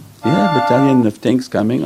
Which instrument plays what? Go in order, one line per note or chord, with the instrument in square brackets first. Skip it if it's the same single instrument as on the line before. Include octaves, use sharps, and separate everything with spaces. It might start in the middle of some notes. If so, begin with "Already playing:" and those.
[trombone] D4 [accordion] F5 [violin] A5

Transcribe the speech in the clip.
Yeah, battalion of tanks coming.